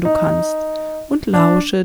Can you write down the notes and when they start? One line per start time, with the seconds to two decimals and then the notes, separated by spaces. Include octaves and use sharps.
0.05 D#4
1.34 D4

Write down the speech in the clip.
du kannst, und lausche